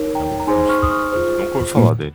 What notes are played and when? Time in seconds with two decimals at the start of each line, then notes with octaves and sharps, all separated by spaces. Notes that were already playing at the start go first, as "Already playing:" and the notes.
Already playing: D#4 A#4 C#5
0.15 G5 A#5
0.40 A#5
0.47 D#4 G#4 C5 G#5 C6
0.69 C#6 F6
0.82 D#6
0.90 C#6 F6
1.12 F4 G#4 C5